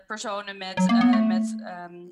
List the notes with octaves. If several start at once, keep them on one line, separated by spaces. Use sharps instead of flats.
F#3
A#3
B3
A3